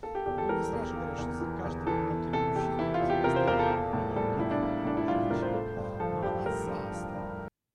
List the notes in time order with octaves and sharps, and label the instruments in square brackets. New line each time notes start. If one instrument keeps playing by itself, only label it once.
[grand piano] A#3 A4
G4
E2 G4
A4
E3 A#4
E2
A#3
E2
E3
E2
E3 A4
E2
C3 A4
E2 G4
E3 E4
F4
E2
G4
C3 A#4
C5
E2 A#4
A4
A#3
A2
G3 A4
A2 E4
D4
A#3
A2 D4
E4
G3 F4
A2 A#4
C5
A3
G2
F3 A4
G2 G4
A3 A#4
G2
F3
G2